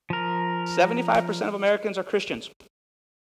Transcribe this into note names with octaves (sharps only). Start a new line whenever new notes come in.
F3 A#4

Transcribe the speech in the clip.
75% of Americans are Christians.